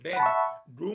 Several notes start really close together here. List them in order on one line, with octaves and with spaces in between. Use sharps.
F#5 B5 A5 C#6 E5